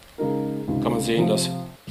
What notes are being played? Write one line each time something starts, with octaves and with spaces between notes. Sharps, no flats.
C#3 G#3 D#4 A#4
C#2 C3 D#3
C3 F3 C4 F4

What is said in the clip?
kann man sehen, dass